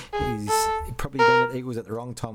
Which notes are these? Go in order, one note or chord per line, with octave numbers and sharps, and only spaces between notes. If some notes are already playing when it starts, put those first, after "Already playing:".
G#4
A4
A#4